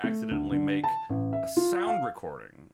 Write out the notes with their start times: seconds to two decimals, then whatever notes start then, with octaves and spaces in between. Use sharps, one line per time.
0.04 A3
0.31 D2
0.51 D3
0.84 A5
1.09 A1
1.33 E5
1.57 F4
1.87 F5